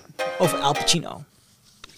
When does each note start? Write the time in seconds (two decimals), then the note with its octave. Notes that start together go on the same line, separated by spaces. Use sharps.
0.19 F3 C5 D#5 G5
0.43 C#4 D#4 A4 D#5
0.75 F#3 A#3 G4 E5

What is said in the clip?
over Al Pacino.